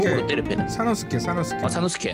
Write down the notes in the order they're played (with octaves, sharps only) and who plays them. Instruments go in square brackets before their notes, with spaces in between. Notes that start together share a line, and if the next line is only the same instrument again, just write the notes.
[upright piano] A#1 A2 F3 A#3 [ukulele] C5
[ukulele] A#4
D4
D#4
[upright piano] A#1 A2 F3 A#3 [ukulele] G4
[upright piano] A#1 A2 F3 A#3 [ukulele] F4
[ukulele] A4
C5
G4
[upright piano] A2 F3 A#3 [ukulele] F4